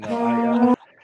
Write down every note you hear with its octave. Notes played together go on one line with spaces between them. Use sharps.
A#3
B3